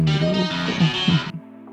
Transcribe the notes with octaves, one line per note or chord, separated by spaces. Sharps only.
G3
D#5
D#4
F2
A2
B2
F#3
E2